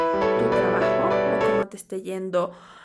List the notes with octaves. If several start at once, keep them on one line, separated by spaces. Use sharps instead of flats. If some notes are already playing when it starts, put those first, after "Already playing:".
Already playing: E4 B4
G3
A4 C#5
B2
B4 D5
G3
E4 C#5 E5
G3
B4 D5
C#4
A4 C#5